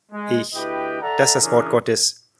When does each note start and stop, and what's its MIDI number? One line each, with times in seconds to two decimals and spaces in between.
0.12 0.38 56
0.54 1.01 38
0.54 1.01 64
0.54 1.01 67
0.54 1.01 71
0.54 1.01 75
0.54 1.01 79
1.01 1.37 69
1.01 1.37 74
1.01 1.37 76
1.01 1.37 78
1.01 1.37 81
1.01 1.37 82
1.41 1.73 49
1.41 1.73 52
1.41 1.73 61
1.41 1.73 62
1.41 1.73 68
1.41 1.73 70